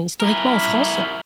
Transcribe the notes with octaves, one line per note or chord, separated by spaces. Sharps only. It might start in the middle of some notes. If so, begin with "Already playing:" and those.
E4 A#4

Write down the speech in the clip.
Historiquement, en France,